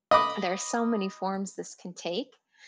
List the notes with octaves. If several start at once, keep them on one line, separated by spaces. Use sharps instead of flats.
D#5 B5 D6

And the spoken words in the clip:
there are so many forms this can take.